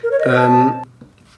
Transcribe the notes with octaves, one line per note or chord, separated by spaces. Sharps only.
A#4
C#5
D#5
C5
A5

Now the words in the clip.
Ähm,